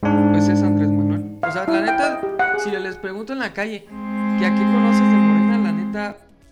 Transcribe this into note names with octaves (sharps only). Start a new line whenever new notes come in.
G#2 D4
F5
E4
G5
D#5
G4
F#5
G#4
G#3 C4